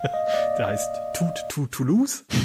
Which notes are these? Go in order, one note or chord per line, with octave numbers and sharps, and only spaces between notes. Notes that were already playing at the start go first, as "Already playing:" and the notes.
Already playing: F5
D#5
D#5
D5